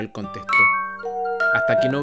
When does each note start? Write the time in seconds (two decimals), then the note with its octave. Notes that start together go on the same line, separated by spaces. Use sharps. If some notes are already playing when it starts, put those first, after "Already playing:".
0.49 C#6 E6 C#7
1.03 A#4 F#5
1.40 E5 F6